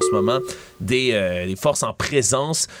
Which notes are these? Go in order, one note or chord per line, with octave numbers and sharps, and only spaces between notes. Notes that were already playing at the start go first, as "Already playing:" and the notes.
F#4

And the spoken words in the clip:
ce moment des, euh, forces en présence.